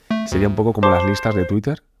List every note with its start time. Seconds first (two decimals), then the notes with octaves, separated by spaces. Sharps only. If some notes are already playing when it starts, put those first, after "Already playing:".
0.11 A3
0.32 D2
0.83 C5 A5 C6 D6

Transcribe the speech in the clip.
Sería un poco como las listas de Twitter,